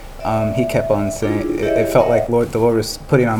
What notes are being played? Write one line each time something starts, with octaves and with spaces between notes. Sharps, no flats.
D5 E5
D4 E4 F4 G#4
E4 G4 G#4 C#5 D#5 E5
A#4 C#5 D#5 E5 F#5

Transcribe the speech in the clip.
um, he kept on saying it, it felt like Lord the Lord was putting on